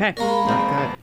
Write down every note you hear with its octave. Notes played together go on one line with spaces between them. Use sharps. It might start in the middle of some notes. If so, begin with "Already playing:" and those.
G#3 A#3 A#4 C#5 A#5
B5
A1 F3 C4
E2